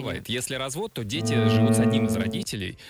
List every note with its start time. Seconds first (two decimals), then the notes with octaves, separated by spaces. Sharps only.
1.16 A2 A#3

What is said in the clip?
бывает. Если развод, то дети живут с одним из родителей.